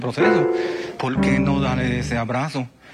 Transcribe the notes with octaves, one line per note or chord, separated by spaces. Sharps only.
F4 F#4 A4 B4 C5 F#5
D2 G3 C#4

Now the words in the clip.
proceso, ¿por qué no darle ese abrazo?